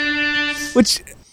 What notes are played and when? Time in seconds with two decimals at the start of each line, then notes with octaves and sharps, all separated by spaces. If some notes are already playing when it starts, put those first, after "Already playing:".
Already playing: D4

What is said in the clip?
which